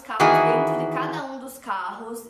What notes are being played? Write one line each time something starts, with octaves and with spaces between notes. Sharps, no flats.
D#3 E3 E4 F#4 G#4